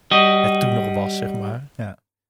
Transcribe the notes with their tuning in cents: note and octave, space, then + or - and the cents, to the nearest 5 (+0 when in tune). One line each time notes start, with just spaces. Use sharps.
G3 -5 F#4 +25 D#5 +0